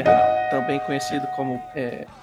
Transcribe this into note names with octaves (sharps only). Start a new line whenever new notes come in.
D#5 F#5